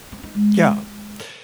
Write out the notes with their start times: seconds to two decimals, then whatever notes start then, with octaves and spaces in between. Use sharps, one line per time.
0.12 C4
0.23 D#4
0.35 G#3